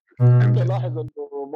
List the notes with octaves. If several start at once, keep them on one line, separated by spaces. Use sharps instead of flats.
B2